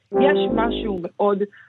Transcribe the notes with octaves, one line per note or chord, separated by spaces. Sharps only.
F3 G3 C4 G4
G#1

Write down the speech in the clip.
יש משהו מאוד